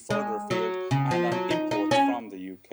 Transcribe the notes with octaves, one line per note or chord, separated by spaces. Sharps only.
G#3
F#3
C#3
F3
F#3
D#4
D#4
C#4